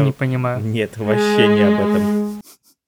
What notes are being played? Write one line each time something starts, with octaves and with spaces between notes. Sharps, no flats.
G#3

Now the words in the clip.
не понимаю. Нет, вообще не об этом.